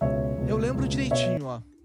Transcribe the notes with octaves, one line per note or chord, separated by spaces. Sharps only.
C#2 B2 C#5 E5
C#2 B2
C#2 B2
B2 C#5 E5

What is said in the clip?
eu lembro direitinho, ó.